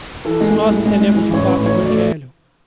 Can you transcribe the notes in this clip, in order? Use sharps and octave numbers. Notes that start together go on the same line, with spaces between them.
E3 A4
G#3
G#3
A2
G#3
G#3
E3
A1 C#5
A1 B4
A3
C#5
F#3
D5
A3